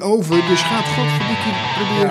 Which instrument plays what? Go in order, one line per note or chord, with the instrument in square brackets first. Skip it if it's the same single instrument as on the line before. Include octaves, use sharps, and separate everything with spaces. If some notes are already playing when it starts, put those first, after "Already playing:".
[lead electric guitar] C3
E3
E3
C3
D3
B2
G2
A2
A2
B2
C3
B2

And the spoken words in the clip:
over, dus gaat godverdikkie proberen